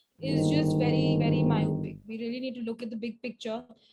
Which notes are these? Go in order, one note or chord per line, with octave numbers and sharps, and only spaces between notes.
G1 G#2 D#3